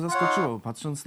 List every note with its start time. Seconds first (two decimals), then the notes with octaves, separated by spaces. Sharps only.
0.08 F4
0.11 F#5
0.15 C#5
0.18 F5
0.21 D#4